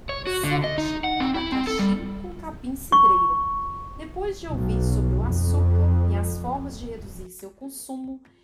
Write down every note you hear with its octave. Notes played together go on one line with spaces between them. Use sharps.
C#5
F#4
D3
D#5
D#4
F#5
C4
E4
C4
A4
G3
C#6
B1
F2